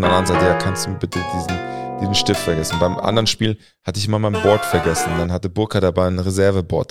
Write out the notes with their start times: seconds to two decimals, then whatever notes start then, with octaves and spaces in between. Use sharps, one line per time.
0.04 G3 E4 G#4
0.34 E3 F4 G#4 A#4 C#5
1.12 C2 B3 C#5 G#5
1.49 F4
2.34 G1 E4 D5
2.70 G#1 C#3 A4 F5 A#5
2.99 A#1 G3
4.34 A3
4.47 D2 A3 F5
4.71 A#2 G#3 A4 D5 F#5
4.83 G2 A3
4.96 D3 G#3 A#3 F4 F#5
5.09 G#3 D4 D#4 F#4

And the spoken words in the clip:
der anderen Seite, ja, kannst du mir bitte diesen, diesen Stift vergessen. Beim anderen Spiel hatte ich immer mein Board vergessen, dann hatte Burkhardt dabei ein Reserveboard